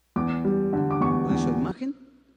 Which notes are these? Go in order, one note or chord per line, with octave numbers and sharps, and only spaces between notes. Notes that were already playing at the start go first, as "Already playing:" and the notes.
E2 D6
G3
D3
D6
E2 C#6
E2